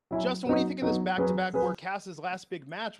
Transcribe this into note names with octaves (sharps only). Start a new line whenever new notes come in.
F#3 C#4 E4
F#3 B3 D#4 F#4
F#3 B3 D#4 F#4
F#3 C#4 G#4 B4
F#3 C#4 G#4 B4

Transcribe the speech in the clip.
Justin, what do you think of this back to back where Cass's last big match